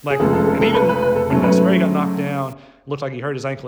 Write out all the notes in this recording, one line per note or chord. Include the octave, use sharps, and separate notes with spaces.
G#4
F1 F2 C#3 G#3 A4
A4
A4
A4
B4
B4
B4
A4
G#2 F#3 A3 C#4 A4
B4